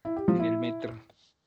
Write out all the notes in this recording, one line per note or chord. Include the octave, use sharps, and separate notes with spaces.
E4
G4
F3
E4